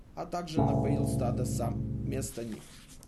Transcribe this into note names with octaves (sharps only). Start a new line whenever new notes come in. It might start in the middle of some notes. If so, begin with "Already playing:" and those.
C2 A2 C#3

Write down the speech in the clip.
а также напоил стадо сам, вместо них.